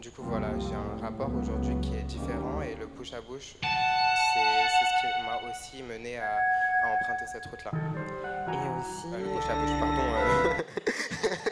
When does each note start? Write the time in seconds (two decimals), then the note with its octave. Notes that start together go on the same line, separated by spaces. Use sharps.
0.21 F1 C2 F3 G3 A#3 C4
0.79 A2
1.16 C#2 A2 C#3 F#3 B3
2.15 D2 D#3 G3 A#3 C#4
3.64 F#5 A5
6.19 F#5 G#6
7.73 D#3 A4
7.94 G3 C5
8.24 F#5
8.46 G2 E3 F#4 F#5 G#5 A#5
9.21 C2 D3 A4 A#6
10.16 B4 E5 F5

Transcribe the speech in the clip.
du coup, voilà, j'ai un rapport aujourd'hui qui est différent et le push à bouche, c'est ce qui m'a aussi mené à, à emprunter cette route-là. Et aussi. Euh, le bouche à bouche, pardon. Euh...